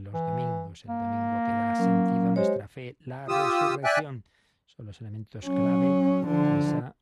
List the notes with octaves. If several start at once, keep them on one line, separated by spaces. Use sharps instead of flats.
E3
A#3
F#3 C#4 A#4
G#3 G4 C5 C#5
F4 G4 D#6 E6
D5 E5 G5 G#5 F#6
F#3 C#4
D3 F3